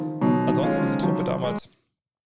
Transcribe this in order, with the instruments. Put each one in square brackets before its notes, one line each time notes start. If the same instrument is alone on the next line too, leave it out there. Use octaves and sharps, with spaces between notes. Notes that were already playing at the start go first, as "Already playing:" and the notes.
Already playing: [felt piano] D#3 F3
[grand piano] B2 [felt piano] D#3 F#3
[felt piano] D#3 F#3
[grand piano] G#3 C#4 F4
[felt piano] C#3 F3
[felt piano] D#3 F#3 [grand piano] F3
[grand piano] G#3